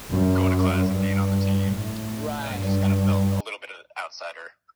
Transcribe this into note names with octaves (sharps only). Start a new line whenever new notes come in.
F#2
G2
A2
G2